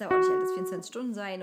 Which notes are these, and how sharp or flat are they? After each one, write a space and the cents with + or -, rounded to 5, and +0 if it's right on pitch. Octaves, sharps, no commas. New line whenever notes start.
F#4 +10